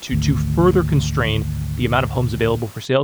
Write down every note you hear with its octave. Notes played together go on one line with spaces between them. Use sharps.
G#1 D2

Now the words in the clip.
To to further constrain the amount of homes available for sale